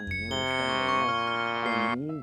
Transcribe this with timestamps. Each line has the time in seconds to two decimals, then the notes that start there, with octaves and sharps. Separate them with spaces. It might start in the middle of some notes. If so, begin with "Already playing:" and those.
Already playing: G#6
0.11 C#7
0.31 C3 G7
0.51 C#7
0.69 C#6
0.89 C#6
1.07 A#2 F6
1.27 F6
1.47 F6
1.66 C7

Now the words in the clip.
mí me gusta leer con un